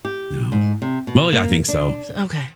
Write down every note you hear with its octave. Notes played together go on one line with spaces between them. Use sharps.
G4
G#2
C3
B2
A#3
D4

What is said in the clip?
no. Well, yeah, I think so. okay.